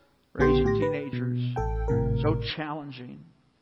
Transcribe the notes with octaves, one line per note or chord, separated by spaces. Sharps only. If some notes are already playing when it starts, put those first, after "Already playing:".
A#1 D3 B3 G4 G5 C6
A2 G4 A#6
B4
B2
A1 A4 G5
G#1 A2 C3 A#4